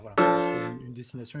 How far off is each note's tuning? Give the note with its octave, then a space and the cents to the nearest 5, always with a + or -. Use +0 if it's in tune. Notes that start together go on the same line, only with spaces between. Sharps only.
F3 +0 D4 -35 A4 +0